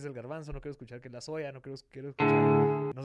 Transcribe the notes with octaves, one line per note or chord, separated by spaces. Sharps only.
A2 D3 G#4